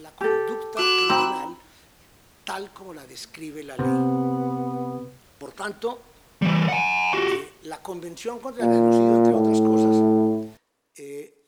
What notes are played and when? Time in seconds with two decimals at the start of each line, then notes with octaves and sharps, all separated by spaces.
0.21 G4 A4
0.77 F#4 D6 E6 F#6
1.10 C4 D#4 B5
3.79 C3 B3
6.42 E3 G3
6.68 F#5 G#5
7.13 F#4 G4
8.60 A#2
9.33 A2